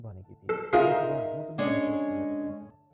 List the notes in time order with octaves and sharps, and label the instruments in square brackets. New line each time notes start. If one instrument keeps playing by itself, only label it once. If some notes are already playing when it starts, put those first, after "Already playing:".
[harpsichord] A4
[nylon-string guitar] D#4 A#4 E5 [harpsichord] F4 G#4 B5
[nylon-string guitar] G#3 C#4 D4